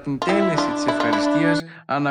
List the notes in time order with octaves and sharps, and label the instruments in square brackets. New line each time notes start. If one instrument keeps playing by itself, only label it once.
[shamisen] F4
[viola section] E4 [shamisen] G4
[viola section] D4 [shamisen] F4
[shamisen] E4
F4
E4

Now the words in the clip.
την τέλεση της ευχαριστίας